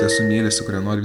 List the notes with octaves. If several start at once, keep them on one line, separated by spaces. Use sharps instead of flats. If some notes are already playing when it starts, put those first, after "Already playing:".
Already playing: E4 A#4 C#5 A6
A#6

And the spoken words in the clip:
tiesų myli, su kuriuo nori